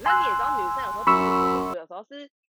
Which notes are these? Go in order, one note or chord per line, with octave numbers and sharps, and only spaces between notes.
G#5 C6 E6 F#6 C7
F#2 B5 C#6 E6